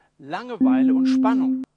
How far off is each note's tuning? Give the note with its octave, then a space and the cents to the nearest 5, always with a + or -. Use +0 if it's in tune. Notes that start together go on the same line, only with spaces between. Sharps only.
C4 +0